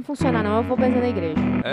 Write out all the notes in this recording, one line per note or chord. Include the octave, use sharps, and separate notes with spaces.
F#2 E3
F#2 A3 C4
E2 B2 G3 B3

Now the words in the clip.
funcionar não, eu vou benzer na igreja. É?